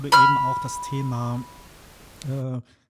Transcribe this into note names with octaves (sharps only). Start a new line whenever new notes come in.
B5 F6